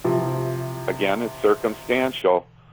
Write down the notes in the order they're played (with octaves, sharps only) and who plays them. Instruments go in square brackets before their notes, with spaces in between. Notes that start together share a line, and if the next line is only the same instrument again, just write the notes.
[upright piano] C3 F3 E4